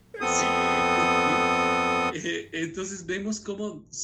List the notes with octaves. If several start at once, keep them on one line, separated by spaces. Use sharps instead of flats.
F2 B3 C4 A4 D#6